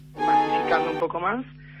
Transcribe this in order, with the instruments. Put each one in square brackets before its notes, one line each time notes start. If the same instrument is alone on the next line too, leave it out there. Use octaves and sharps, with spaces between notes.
[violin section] B3 D#4 F#4 G#4 A4 G#5
G4 G5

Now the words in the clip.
masificando un poco más,